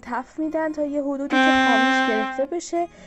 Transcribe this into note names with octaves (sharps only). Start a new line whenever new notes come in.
C4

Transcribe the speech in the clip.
تف میدن تا یه حدودی که خامیش گرفته بشه